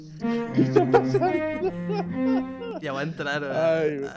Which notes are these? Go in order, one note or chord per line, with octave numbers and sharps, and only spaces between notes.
A#3
C3
D#4
F3
C4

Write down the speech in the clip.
¿Qué está pasando? Ya va a entrar, güey.